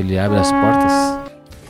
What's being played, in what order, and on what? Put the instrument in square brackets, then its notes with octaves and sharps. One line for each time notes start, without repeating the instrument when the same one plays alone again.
[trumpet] C#4